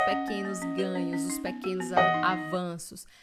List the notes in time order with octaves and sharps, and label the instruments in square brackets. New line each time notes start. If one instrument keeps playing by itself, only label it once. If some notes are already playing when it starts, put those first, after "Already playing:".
Already playing: [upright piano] D#5 F#5
[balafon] C#4
A#3
A#3
C#4
B4
C#4
C#4
D#4
B3
F#4
B3
[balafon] E3 [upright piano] D#5 F#5
[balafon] D#4
D#4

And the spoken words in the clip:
pequenos ganhos, os pequenos avanços,